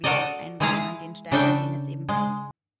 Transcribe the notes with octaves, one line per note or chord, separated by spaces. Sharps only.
F#4 A4 A#4 D5 D#5
E3 G#3 E4 G#4 F5 A#5
C#3 D4 A4 E5 G5
G#3